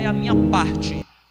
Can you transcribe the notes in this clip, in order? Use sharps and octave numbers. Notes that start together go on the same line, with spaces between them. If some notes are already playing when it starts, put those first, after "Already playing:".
Already playing: C#2 C#3 G#3 C#4
E2 D#3 G#3